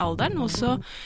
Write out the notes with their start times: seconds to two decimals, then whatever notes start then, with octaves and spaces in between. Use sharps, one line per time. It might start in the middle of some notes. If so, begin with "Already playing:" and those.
0.04 F#2
0.20 G#2 C3 E3 F#3
0.39 G2 E3
0.54 C2 A#2 G#3
0.67 A#2 D3 F#3 G3